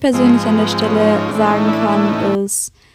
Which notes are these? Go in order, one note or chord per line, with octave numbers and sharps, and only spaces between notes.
G#2 F3 G#3 C4
B3
B3
C4
B3 C#4
C#4 D#4
C#4 D#4
A2 E3 A3 C4 D4
C#4 D#4
D4 E4
D4 E4
C#4 D#4